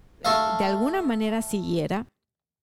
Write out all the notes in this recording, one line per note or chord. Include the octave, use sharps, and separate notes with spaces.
A3 A4 A#4 F5